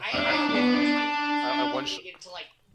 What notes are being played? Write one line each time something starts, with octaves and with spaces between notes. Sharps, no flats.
D4
D#4
D4
D4
B3
D4